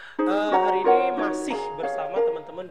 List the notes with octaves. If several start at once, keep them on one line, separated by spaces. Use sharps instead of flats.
D#4 G#4 C5
F#4 C#5 F#5 A#5
F4 A#4 C#5 F#5
D#4 F#4 C#5
G#4 C#5 F5 A#5
G#4 C#5 F5
A#4 F5 A#5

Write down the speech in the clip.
Eh, hari ini masih bersama teman-teman